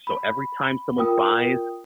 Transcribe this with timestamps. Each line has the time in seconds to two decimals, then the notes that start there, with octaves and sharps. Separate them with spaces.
0.07 B5
0.98 F4 A#4 G5 D#6